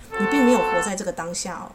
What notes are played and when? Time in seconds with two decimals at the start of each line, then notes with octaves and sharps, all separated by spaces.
0.12 C4 F#4 A4